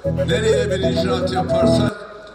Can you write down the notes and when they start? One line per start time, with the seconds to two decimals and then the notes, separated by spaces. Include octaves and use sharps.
0.04 E1 E2 E3 C#5
0.18 C#5
0.30 B4
0.44 A4
0.52 C#5
0.57 B4
0.70 C#5
0.82 F#2 E3 B3 E5
0.96 E5
1.09 B4
1.21 C#5
1.35 F#5
1.48 E5
1.61 E1 E2 B2 A3 E4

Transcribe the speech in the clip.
Nereye bir icraat yaparsak